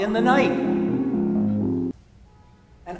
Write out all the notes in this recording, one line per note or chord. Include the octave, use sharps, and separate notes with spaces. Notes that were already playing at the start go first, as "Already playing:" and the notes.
Already playing: F4 G#4
F3 G#3
C3 C#4 F4
F3 G#3 C4 D#4
C3 A#3 C#4
F3 G#3
G#2 C4 D#4
G#4
F3 C4 D#4 G4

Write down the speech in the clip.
in the night. And